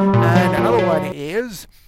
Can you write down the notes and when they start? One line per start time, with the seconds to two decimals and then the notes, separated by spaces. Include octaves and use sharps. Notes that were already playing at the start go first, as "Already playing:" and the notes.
Already playing: G3
0.14 A#2
0.35 F#3
0.57 A#2
0.79 F#3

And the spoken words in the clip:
And another one is